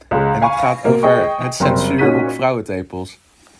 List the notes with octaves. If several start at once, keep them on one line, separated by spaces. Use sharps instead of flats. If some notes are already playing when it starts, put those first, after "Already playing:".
C#2 G#3
F5 G#5 B5 C#6
B2 A#3
G#4 D#5 G5 C#6
F#1 G3 C4 C6
A#2 C#4 D#4 F#4 B6 D#7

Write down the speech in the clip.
En het gaat over het censuur op vrouwentepels.